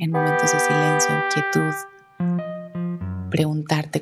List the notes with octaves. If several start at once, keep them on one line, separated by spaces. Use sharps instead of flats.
B3 G4
F3
D#5
F3
F#2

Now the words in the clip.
en momentos de silencio, quietud, preguntarte,